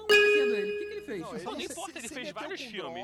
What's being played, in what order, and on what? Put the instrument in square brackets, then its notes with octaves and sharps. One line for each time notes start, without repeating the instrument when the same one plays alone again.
[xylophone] G#4 G#6 D#7